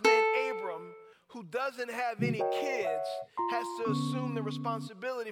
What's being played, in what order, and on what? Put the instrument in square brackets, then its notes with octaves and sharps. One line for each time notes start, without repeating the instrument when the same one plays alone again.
[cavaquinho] A4
[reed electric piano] C3 D#3 G3 A3 A#3 F#4
F#4 A#4 C#5 D#5 G5
C#5 E5 F#5
F4 A#5 C6
D3 B3 C#4 C#6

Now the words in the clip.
man, Abram, who doesn't have any kids, has to assume the responsibility